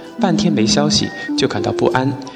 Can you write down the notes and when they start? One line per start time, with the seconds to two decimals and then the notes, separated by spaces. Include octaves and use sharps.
0.18 A#3
0.30 G#3
1.03 A#6
1.29 D4
1.57 F4
1.96 B2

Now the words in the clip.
半天没消息就感到不安，